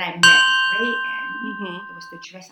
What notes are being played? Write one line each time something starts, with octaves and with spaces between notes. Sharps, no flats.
C6 G6 F7 G7